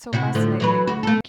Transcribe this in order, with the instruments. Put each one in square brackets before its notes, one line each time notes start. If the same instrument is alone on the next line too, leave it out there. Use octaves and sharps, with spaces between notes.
[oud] C3 E4 F#4
A2 D3 F3
E3 F#3 B4
D2 F#4
A3 A4